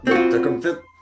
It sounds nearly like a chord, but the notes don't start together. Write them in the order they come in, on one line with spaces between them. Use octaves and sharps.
C4 F#4 F4